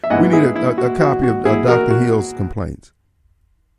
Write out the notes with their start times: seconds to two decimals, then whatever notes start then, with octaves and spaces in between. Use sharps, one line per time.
0.04 E5
0.10 G#2 E3 B3 E4 D#5 F#5
0.33 E4 G#4
0.56 E4
0.78 F#4
1.01 F#4
1.23 F#4
1.45 E4 G#4
1.68 F#4 A#4
1.90 F#4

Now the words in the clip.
we need a, a, a copy of uh, Dr. Hill's complaints.